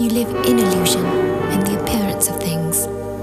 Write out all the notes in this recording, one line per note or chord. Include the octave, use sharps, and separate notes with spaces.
B2
C3 F#4
B2
A2
B2
B2
C3
D3 F#4
E3
D3
E3
D3
E3 A4
D3
E3
D3
A2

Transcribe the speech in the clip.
You live in illusion, in the appearance of things.